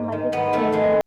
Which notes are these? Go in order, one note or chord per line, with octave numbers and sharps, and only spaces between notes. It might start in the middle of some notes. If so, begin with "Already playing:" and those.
Already playing: G#2 D#4
D#3
G#2 B3
D#3 A3
F2 G#3